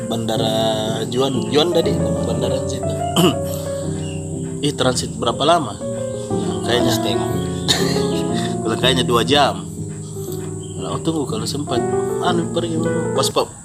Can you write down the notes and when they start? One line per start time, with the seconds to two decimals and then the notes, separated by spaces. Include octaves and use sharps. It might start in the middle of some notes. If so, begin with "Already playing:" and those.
Already playing: A#2 F#3 A3 C5
0.35 C3 D#3 F#3 A3 C#5
0.85 C3 D#3 F#3 A3
1.34 A2 F3 G#3
1.72 D#5
1.83 F2 C#3 E3 G#3 D5
2.00 C#5
2.16 D5
2.34 F#2 D3 G3 D5
2.42 C#5
2.51 D5
2.83 F#2 D3 G3 E5
3.00 F5
3.11 F5
3.16 E5
3.32 F#2 D#3 G3 C#5
3.49 D5
3.66 C#5
3.82 F#2 D#3 G3
4.32 C3 E3 G3
4.81 E2 C#3 F#3
5.22 B4
5.30 B2 G#3 C5
5.80 A#2 G3 C#5
5.98 C5
6.14 G#4
6.30 G#2 F3 A3 G4
6.46 F#4
6.64 F4
6.79 A#2 F#3 A3 E4
6.96 F4
7.13 F#4
7.29 F2 C#3 F3
7.79 F2 C#3 F3 G#3 G4
7.96 G#4
8.12 E4
8.29 A#2 F3 A3 F4
8.45 F#4
8.62 F4
8.78 E2 C3 E3 G3 F4
9.28 G2 E3 G#3
9.77 G#2 D#3 G3
10.16 G4
10.27 G2 D#3 G3 F#4
10.76 F#2 D#3 G3
11.27 G2 E3 G#3
11.67 F4
11.76 B2 G3 F#4
11.93 G4
12.09 A4
12.25 A#2 F3 A3 G#4
12.74 A#2 F3 G#3
12.85 B4
12.95 A#4
13.05 A4
13.15 G#4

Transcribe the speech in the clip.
Bandara Juan Juan tadi nama bandara situ. Ih transit berapa lama? Nah, kayaknya. Setengah. bilang kayaknya dua jam. Nah, oh tunggu kalau sempat. Anu pergi pas pak